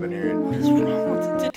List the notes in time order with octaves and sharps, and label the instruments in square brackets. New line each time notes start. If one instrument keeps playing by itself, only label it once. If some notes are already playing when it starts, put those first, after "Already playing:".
Already playing: [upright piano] F3
[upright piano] A3 [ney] D#4
[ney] C#4
[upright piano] C3
[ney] D4
[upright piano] A3 [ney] D#4
[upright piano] F3
C#4